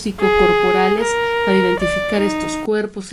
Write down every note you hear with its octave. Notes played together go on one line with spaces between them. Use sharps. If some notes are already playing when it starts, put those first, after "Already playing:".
G#4
A#4
D5
D#4